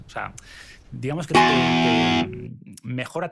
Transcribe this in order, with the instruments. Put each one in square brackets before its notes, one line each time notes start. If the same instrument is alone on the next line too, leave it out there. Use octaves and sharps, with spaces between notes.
[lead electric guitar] E2 [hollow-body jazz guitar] F#4 G#5 C6